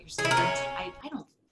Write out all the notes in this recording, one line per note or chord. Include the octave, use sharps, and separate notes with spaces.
G#4
E4
A#4
C#4